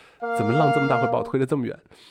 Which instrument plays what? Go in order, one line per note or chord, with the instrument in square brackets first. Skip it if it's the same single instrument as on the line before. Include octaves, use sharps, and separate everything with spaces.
[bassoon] A#3 [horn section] F5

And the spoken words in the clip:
怎么浪这么大会把我推得这么远？